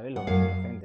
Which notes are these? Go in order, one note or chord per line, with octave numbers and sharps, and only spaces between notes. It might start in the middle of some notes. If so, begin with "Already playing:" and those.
F#5
F#2 F5